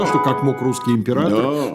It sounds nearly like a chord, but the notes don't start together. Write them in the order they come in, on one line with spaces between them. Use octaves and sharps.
F#5 B4 G#4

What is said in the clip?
да, что как мог русский император Да.